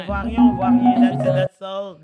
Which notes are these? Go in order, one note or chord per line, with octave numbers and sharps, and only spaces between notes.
C#2
A#3
B3 G#5
B2
F#5
B3 G#5
B3 F#5
B3 F5
C#3
D#5
C#3 C#5